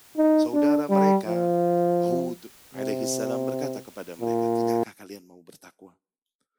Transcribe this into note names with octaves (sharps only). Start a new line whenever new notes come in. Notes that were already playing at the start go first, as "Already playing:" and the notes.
D#4
D4
G3
F3
C3
A#2